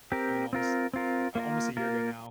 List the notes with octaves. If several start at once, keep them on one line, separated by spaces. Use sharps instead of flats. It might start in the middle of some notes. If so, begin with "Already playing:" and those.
C4 G4 A#4
C4 F4 A#4
C4 F4 A#4
A#3 F4 A#4
A#3 F4 A#4